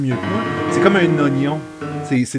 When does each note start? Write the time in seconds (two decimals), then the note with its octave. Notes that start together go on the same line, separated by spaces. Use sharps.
0.11 F#2
0.23 G#2
0.34 A#2
0.46 D3
0.57 D#3
0.68 F3
0.79 F#3
0.91 F3
1.02 D#3
1.81 D3
1.92 D3